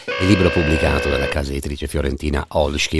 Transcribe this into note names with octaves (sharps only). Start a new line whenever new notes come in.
B4 C#5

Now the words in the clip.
il libro pubblicato dalla casa editrice fiorentina Olschi.